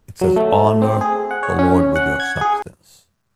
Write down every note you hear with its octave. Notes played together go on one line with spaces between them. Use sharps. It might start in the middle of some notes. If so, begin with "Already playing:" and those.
F#3
A3
C4
G#4
F#5
C#5
C#4
F#5
G#6
G#4